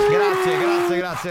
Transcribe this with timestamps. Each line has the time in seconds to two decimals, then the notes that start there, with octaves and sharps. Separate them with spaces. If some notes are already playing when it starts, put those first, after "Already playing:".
Already playing: G#4
0.29 F#4
0.60 F4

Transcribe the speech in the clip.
Grazie, grazie, grazie.